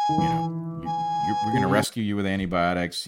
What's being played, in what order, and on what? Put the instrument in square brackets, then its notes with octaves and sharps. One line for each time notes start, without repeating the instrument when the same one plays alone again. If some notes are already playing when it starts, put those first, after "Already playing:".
Already playing: [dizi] G#5
[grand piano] D#3
E3
[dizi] G#5
[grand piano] C3
C#3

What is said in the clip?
you know, you, you're, we're going to rescue you with antibiotics.